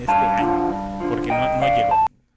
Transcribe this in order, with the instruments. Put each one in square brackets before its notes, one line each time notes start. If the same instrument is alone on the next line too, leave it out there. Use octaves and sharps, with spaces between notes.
[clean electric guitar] G2 F5 A5
D3 F3
G2
D3 F3
G2 D#5 G5
F3 D5 F5
A5